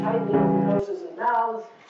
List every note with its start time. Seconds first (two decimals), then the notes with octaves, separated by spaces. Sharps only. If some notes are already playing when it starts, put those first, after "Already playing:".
Already playing: C#3 E3 G3
0.33 C#3 E3 G3